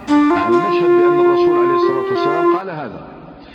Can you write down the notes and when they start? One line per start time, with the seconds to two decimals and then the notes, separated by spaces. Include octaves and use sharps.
0.08 D4
0.30 F4
0.52 F4
1.83 G4
2.15 F4